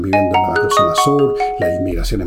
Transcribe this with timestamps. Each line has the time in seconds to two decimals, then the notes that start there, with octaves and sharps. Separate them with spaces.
0.13 D#5 G#5
0.34 F#5 A#5
0.56 G#4 F#6
0.71 C#6
0.77 D#5 D#6
0.98 F#5 C#6
1.19 G#4
1.40 F#5
1.62 D#5